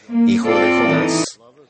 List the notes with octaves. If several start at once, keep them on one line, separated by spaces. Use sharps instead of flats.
A#3
C4 F4 A4 D5
E3 D#4